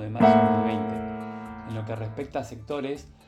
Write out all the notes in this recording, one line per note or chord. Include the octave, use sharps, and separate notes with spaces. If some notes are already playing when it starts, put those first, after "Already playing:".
A2 A#3 E5 F#5